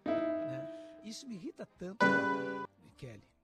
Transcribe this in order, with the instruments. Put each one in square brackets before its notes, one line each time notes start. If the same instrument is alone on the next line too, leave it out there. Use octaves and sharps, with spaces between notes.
[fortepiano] D#4 E4
[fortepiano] C#3 G3 D5 [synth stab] B4